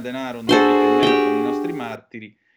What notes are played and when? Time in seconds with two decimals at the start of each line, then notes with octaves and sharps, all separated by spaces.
0.49 D4 F#4 G#4 A4 C5 C6
1.03 G4 G5